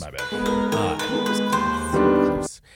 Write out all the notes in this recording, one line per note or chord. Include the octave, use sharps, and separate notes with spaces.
B4
G#3 B3
A#4
D#3 A#4
B4
G#3 B3
B4
D#2 C5
D#3 G3 B3 D4